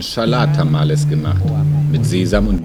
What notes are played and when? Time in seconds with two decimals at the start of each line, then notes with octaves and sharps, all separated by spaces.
0.27 D3
1.27 F#2
1.45 D3
1.97 A2
2.33 F1